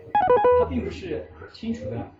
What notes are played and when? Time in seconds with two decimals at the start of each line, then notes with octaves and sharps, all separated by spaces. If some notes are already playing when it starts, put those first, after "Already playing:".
0.15 G#5
0.22 F#5
0.30 B4
0.37 G#5
0.44 B4